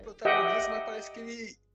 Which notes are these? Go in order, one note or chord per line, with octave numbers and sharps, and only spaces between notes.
G4 D#5 E5 F#5 G5